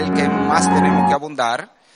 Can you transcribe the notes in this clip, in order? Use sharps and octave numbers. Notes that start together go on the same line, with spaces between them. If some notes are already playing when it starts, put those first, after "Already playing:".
Already playing: F#2 F#5
G#3
G#3 F#5
F#2
G#5
F#3 A#5
A#3 G#5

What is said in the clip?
el que más tenemos que abundar,